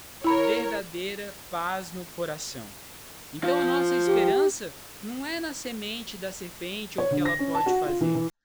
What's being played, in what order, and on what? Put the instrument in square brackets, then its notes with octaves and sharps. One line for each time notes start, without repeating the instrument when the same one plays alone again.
[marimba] E4 B5 [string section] A#4 C#5
[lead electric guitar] F3 F4
[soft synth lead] G4
[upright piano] C#5
D3
A#6
C#4
A5
F#4
F4
E3
E3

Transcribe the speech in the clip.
verdadeira paz no coração. Então a nossa esperança não é na semente da serpente ou o que ela pode fazer.